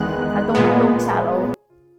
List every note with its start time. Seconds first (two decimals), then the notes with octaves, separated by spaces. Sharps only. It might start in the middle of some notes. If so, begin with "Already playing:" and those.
Already playing: E2 D#3 G#3 B3 F#6
0.55 A#2 G#3 B3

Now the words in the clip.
他咚咚咚下楼，